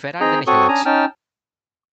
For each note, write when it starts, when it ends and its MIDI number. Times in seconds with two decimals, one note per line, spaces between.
0.20 0.39 60
0.20 0.39 63
0.20 0.39 68
0.20 0.39 75
0.20 0.39 79
0.20 0.39 82
0.47 0.68 60
0.47 0.68 66
0.47 0.68 69
0.47 0.68 73
0.47 0.68 85
0.47 0.68 87
0.68 0.82 61
0.68 0.82 62
0.68 0.82 80
0.68 0.82 82
0.68 0.82 87
0.86 1.05 61
0.86 1.05 63
0.86 1.05 79
0.86 1.05 81
0.86 1.05 89